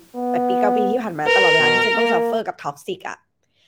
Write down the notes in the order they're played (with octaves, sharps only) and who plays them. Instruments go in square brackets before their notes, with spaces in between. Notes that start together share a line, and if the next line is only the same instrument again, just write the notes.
[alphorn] B3
[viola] A#4 [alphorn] B4
[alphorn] B2
A#3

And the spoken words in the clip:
แปดปีเก้าปีที่ผ่านมาตลอดเวลาที่เจนต้อง suffer กับ toxic อะ